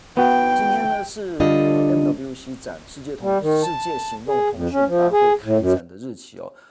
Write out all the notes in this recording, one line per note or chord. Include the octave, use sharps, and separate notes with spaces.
B3 F#4 G5
D3 G3 D4 F4 A4 D#5
G3
D#3
A5
G#4
F2
C#4
F3
G#4
A2
F#2